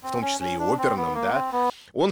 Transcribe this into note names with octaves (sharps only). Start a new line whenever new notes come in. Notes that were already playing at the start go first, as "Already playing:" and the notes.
C4
C#4
C#4
D4
C4
B3
A#3
C4
B3